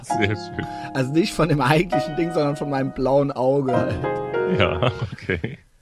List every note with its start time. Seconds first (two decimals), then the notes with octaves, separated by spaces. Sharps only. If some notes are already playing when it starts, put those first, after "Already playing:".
0.10 G#2 F3 F5 G#5
1.92 D#5 F#5
3.68 F5
3.73 F2 C3 D#3 F#3 C5 D#5
4.04 G#4 C5
4.34 F#4 A#4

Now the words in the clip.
Sehr schön. Also nicht von dem eigentlichen Ding, sondern von meinem blauen Auge halt. Ja, okay.